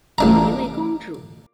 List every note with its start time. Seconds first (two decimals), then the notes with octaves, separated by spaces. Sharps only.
0.18 A1 D4 A#5